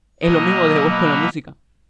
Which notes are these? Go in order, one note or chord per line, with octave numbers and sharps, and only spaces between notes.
B2 F#3 A#3 D#5
B4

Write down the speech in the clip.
Es lo mismo de vos con la música.